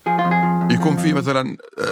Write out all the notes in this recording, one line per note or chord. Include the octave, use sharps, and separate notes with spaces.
F3 G#4
F4
F2
G#4
F3
F2
F3
F2